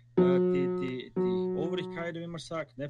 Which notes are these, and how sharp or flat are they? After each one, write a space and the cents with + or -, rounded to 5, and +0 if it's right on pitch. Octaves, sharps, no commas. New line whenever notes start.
F#3 -35
F#3 -10